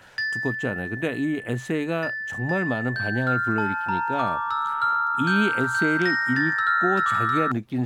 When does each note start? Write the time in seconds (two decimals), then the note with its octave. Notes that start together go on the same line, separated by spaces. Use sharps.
0.18 A6
2.03 A6
2.49 A6
2.96 G6
3.27 F6
3.58 A5
3.89 A#5
4.19 D6
4.51 E6
4.82 F6
5.27 G6
5.75 G6
6.06 A#6
6.36 A6
6.58 E6
6.67 F6
6.97 E6
7.06 D6
7.15 E6
7.29 E6